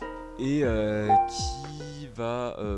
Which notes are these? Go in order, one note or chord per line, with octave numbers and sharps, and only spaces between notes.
D#4 A#4 C5 B5
C#5
F4 A#4 G5
B4